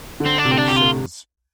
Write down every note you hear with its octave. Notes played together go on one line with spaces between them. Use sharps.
D3
C4
D4
C3
C4
D4
C3 G4
F4